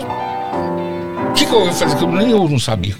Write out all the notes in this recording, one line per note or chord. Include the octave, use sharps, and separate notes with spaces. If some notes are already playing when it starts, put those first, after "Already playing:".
Already playing: B1 B2 B3 F5
A5
G5
G2 F3 C4 A5
B1 A2 G3 C4 B5
C6
A5
G5
E2 C3 G3 B3 A5
D5